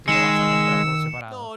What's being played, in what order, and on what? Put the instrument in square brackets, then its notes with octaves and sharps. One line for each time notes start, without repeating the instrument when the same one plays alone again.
[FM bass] D#3 [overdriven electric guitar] G#3 [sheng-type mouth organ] E6 [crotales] C#7 E7